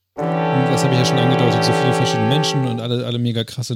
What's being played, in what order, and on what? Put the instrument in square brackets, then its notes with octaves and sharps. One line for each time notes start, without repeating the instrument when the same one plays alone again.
[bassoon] D3 [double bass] E3 [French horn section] C#4 G4 A4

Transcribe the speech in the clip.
das habe ich ja schon angedeutet, so viele verschiedene Menschen und alle, alle mega krasse